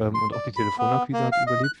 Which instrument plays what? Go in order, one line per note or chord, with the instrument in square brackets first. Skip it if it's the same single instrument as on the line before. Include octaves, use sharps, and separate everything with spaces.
[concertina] C6
D5
B5
B3
A#3
F5
D#5
F#6